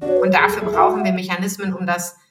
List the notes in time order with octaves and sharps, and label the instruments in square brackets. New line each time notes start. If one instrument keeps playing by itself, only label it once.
[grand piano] D4 F#4 [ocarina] D5
[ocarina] C#5
B4
C#5
[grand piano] G#4
A4
E4 G#4
[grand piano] F#4 A4 [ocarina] E5
[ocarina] F#5
E5